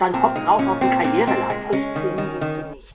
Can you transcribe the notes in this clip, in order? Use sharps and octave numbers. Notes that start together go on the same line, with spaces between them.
A#2 C4
G#3 D#4
A#2 C#4
A#2 C4
A#2 C4
G#3 C4
G#3
G#3 C#4
D#3
D#3
D#3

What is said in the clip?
dann hopp rauf auf die Karriereleiter. Ich zwinge Sie zu nichts.